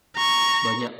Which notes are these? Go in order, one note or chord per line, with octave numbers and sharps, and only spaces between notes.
A#5 C#6